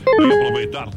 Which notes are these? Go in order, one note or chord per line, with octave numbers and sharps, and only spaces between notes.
C5
A4
D#4
C4
G#4